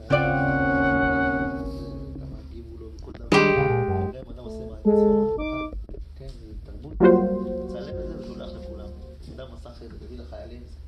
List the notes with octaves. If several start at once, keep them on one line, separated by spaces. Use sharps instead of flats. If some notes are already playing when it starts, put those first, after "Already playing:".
G#1 D#2 C#3 C4 C#4 F4 D5 F#5
D#3 G3 G#3 D4 G4
D#1 C#3
A#2
F#2
A3
G#3 A4
D#4 D6
F#3 G3 A#3 F4 F#4 C5